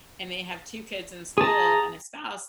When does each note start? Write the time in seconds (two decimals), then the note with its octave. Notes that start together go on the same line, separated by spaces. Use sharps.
1.38 G#4
1.41 A5
1.44 A#5